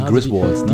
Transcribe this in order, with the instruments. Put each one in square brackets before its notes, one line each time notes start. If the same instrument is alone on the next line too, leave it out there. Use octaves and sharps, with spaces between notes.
[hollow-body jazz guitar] B2 B3 D#4 B4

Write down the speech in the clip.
Die also Griswolds, ne?